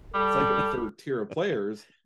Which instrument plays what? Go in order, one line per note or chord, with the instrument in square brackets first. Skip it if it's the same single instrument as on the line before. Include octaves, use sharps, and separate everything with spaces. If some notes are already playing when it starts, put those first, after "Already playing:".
[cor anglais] G3 [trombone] A4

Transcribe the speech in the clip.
second and third tier of players.